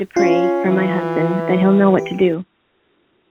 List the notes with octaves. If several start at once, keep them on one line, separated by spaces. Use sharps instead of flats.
C#4 F4
E3
G4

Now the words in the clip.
to pray for my husband that he'll know what to do.